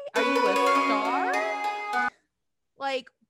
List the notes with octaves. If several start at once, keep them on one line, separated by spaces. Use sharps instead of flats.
C#4 B4
B4
F#4
C#5
F5
C#4 D#5
F#4
G#4
G#4
B3